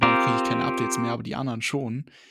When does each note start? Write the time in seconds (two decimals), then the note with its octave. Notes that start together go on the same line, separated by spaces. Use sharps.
0.03 C4 F4 G4 A#4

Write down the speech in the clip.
warum kriege ich keine Updates mehr, aber die anderen schon,